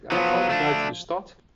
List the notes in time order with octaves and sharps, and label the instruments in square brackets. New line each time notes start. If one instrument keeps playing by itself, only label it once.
[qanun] F3 [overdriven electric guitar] F#3 B3
[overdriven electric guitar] A3 D4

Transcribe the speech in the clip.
Eigenlijk alles buiten de stad.